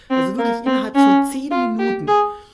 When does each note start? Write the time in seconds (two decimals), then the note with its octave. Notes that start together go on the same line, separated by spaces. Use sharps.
0.10 C4
0.38 A#3
0.66 C4
0.95 C#4
1.51 F4
1.79 G4
2.07 G#4